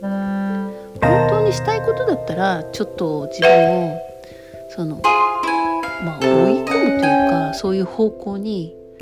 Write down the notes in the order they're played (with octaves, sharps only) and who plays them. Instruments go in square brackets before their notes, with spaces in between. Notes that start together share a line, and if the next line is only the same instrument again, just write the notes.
[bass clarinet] G3
[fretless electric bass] D#2 B2 [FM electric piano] A#4 D#5 F5 [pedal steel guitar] C5 A5 A#5
[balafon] B4 E5 F#5
[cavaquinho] F4 G#4 C6
E4 G#5
F5
[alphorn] C3 [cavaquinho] A4 A5
[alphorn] C#4 [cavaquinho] D#5 F#5
[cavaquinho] G5 G#5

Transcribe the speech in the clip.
本当にしたいことだったらちょっと自分をそのまあ追い込むというかそういう方向に、